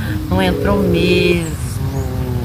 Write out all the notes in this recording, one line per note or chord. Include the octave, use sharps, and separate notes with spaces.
D#4
C#4
D#4
A#4
G#4 B4
A#4 C#5
G#4 B4
F4 G#4
D#4 F#4
F4 G#4